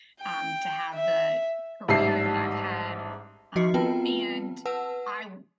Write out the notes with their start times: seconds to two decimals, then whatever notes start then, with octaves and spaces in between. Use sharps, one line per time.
0.21 G5
0.95 E5
1.88 A1 G#2 G3 E5 A5 C7
3.56 F3 F#4 D#5 C7 C#7
3.74 B3 C4 F4 B4 G5 A5
4.65 B4 F#5 A5 E6